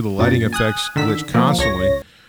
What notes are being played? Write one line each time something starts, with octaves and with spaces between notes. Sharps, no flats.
F#2 A#2 A6
G#5 D#6 F#6
D3 D#3 E6 B6
F3 A#3
C#2 C#5 A#6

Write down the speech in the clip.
The lighting effects glitch constantly.